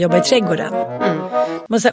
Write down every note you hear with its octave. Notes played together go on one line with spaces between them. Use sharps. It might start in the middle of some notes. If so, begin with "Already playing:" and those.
A#3 D#4
C#3
G#3 B3
D#3
F#3 A#3
B2
G#3 B3 D#4
F#3
B3 D#4
E3